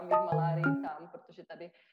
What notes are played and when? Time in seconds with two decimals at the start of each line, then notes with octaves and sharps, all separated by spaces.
0.11 D#5 A5 D#6
0.32 D#3 G#5
0.64 C#4 F6